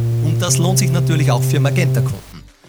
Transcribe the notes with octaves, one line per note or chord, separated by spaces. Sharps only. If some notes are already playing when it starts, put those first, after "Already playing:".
Already playing: A#2
C3